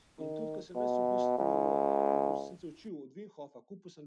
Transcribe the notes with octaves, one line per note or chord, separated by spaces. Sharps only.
D#3
B2
C#2